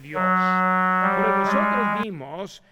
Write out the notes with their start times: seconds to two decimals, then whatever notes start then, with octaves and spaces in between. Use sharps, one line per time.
0.15 F#3
1.02 G3
1.46 G#3